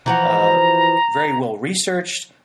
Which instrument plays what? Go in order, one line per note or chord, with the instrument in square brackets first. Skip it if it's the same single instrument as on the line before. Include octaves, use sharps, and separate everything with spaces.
[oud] E3 F3 F#4 [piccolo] A#5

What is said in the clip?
uh, very well researched.